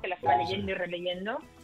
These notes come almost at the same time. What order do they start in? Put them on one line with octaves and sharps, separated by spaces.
B4 G#5 F5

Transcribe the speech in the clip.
Que las iba leyendo y releyendo